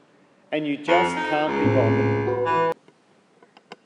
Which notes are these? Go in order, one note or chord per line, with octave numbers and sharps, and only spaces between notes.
F2
D#4
C#2
A2 C4
F#4 B4
E3